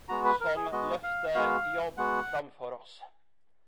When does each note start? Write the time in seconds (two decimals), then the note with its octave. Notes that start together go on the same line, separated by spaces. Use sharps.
0.09 G#3 B3 F#4 A#5
0.25 B4
0.41 A#4
0.56 G#4
0.72 G#3 B3 F#4 D#5
1.03 F5
1.34 G#3 B3 F#4 F5
1.97 G#3 B3 F#4 F#5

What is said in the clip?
som løfter jobb framfor oss.